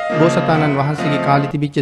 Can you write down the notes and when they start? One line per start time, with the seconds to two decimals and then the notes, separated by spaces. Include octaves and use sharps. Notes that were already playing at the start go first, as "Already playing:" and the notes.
Already playing: D#5 F5
0.10 C#3 F3 A#3
0.54 F#2 E5 F#5
0.98 C#3 F3 A3 C4 D#5 F5